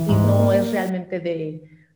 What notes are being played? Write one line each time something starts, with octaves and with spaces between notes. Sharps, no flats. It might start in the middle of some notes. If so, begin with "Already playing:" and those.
Already playing: E3
G#2
A#3
A#3
A#3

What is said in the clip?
y no es realmente de,